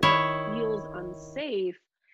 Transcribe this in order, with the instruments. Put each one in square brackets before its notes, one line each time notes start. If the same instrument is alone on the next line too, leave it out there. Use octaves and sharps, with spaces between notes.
[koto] D#3 E4 C#5